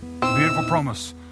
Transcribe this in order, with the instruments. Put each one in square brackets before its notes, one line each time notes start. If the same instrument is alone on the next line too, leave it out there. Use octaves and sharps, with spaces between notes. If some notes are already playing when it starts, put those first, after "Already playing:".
[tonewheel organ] A#2 D#4 E4 [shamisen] C4 [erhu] E6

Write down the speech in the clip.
Beautiful promise.